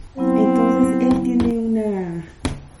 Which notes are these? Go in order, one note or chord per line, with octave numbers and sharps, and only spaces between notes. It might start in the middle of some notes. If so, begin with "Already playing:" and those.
F#3 B3 C4 E4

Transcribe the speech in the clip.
Entonces él tiene una,